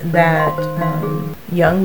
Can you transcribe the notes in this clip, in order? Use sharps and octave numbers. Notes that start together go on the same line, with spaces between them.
D#3 C5
F5 C6
D#3 C5
D#3 F5 C6
D#3 G#4